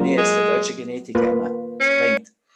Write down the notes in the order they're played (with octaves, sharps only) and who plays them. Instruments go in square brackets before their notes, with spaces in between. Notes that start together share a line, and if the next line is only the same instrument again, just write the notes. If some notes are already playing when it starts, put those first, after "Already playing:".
Already playing: [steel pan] F#3 A#3 F4 A#4
[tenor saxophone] G#3
[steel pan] A#3 F4 B4
[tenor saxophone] C#4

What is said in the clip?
Nils, der deutsche Genetiker, immer bringt.